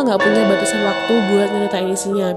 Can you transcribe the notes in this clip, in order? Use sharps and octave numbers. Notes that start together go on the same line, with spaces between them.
E3 C4 E4 C#5 F#5 A5 A6